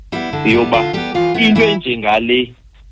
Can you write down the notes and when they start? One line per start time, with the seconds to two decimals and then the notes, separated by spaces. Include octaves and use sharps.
0.12 G3 B3 E4
0.33 D3
0.54 G3 B3
0.73 D3 F4
0.93 G3 B3 G4
1.14 E3 F4
1.34 B3 E4
1.55 E3 E4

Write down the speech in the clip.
yoba into enjengale